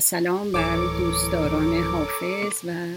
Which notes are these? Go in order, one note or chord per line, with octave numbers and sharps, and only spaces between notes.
D1 E3 A4 A#4 C#5 D6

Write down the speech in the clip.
سلام بر دوستداران حافظ و